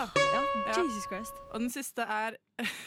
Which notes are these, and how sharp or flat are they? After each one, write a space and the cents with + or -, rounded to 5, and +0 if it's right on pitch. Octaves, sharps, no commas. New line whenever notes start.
C#5 +5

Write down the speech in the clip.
Ah, ja, Ja. Jesus Christ. Og den siste er